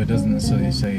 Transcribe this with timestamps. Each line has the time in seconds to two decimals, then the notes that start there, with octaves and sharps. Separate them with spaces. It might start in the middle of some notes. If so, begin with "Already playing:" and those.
Already playing: G#1 G#2
0.14 C#4
0.29 C4
0.43 C#2 C3 A#3
0.59 F3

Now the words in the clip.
it doesn't necessarily say